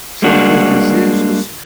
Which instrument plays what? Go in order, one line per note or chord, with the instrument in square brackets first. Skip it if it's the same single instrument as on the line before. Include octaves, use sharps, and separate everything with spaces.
[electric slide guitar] G3 G#3 A#3 D4 F#4